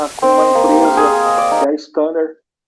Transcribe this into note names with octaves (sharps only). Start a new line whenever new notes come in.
C4
D#5
A#3
G4
F5
G#4
G#5
D#5
D5
D#4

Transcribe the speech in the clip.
com uma empresa que é a Stunner,